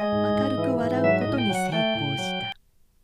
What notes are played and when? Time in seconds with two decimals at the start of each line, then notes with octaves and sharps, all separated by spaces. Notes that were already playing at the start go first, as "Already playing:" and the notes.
Already playing: G#3 D#5
0.12 G#2
0.35 G#2
0.58 E3
0.81 G#2
1.04 F#3 E5
1.21 D#5
1.27 A2
1.38 G5
1.49 F#3
1.55 F#5
1.72 A3 G5
1.95 A2
2.19 F#3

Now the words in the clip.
明るく笑うことに成功した。